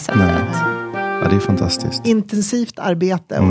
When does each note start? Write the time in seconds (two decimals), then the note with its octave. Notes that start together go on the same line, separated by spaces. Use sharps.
0.10 C4 G4
0.39 A#2
0.53 A#4
0.66 F4
0.93 G3 G4
1.21 F4
1.49 C4
1.77 A#2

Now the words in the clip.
sättet. Nej. Nej. Ja, det är fantastiskt. Intensivt arbete och Mm.